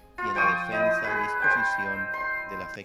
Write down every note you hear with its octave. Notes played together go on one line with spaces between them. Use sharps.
F4
F3 G5 C#6 D#6
E4 D#5
G#4 B4
C5 G5 A5
C6